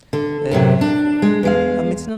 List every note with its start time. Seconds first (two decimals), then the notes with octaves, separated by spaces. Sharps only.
0.13 D3
0.51 F#2 A2 C3 F#3
0.81 D4
1.22 G#3
1.43 E2 G#3 F5